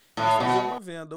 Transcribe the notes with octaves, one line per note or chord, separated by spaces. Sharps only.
A2
B2